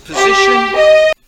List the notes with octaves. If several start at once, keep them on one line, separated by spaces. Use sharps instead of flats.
G4
D#5